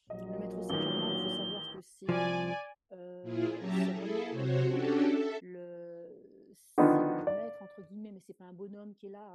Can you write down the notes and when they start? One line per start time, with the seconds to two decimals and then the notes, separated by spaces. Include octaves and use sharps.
0.10 A#1 A#2 F#3 D#5
0.70 A1 D#3 G7
2.09 C2 F3 D5 G#5
3.22 A#2 E4 F4 G#4
3.56 F#3 C#4 G4 E5 A5 A#5
3.89 E4 G#4 A4
4.29 C3 F#4 C5 C#5
4.66 C#4 D4 F#4 G4 A4
5.06 A4 E5
6.78 D3 D#3 F3 B3
7.27 D5